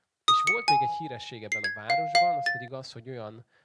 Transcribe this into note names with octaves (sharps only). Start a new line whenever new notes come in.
D#6
C#7
G#5
C7
G#6
F5
F5
A6